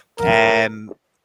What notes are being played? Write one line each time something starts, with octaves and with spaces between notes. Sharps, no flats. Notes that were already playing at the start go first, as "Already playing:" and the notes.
A#4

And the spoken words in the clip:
Um,